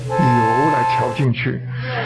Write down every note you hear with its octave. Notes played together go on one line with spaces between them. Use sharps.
A4 C5 G#5 A5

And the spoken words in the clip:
油来调进去。